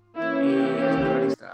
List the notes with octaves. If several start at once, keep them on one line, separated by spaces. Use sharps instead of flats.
E3 A#3 C#4 E4
G4
G4